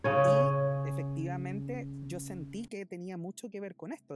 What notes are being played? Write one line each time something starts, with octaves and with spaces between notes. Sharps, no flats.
C#3 C#4 C#5